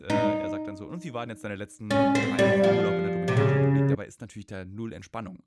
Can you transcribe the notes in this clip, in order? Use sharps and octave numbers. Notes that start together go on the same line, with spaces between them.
D#4
C#4
C4
G3
F3
C3
C#3